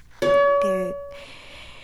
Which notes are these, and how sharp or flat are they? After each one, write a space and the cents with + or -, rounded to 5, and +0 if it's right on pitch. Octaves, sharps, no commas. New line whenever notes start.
C#5 +40